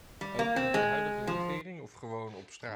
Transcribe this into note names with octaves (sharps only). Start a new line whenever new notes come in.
G3
A#3
C4
G#3
F3